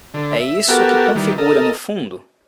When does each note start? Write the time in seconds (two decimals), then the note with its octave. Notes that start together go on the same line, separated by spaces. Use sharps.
0.14 D3
0.40 E5
0.68 B3 F#4 G4 A4 A#4
1.15 D#3 E3 G3
1.38 A4 A#4 D#5